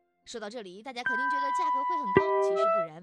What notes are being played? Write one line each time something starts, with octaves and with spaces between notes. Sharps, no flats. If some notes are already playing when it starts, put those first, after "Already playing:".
B5 G6
G4 D#5
E5